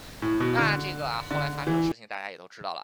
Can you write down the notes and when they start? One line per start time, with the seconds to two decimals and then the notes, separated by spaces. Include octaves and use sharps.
0.22 A2
0.40 B2
0.58 D3
1.31 D3
1.67 E3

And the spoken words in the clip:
那这个啊，后来发生的事情大家也都知道了。